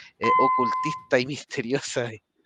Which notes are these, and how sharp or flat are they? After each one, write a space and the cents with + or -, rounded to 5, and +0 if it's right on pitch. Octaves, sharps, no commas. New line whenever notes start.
C6 -35